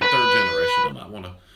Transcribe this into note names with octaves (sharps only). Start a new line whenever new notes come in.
B4